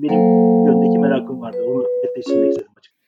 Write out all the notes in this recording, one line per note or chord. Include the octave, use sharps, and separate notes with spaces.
F#3 A#3 A4 C5 F5 G5
B4
C#4 F4 G#4 C#5